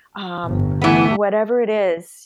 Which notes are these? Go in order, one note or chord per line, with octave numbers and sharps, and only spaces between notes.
G1 A2
E3 A3 B3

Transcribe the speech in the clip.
um, whatever it is.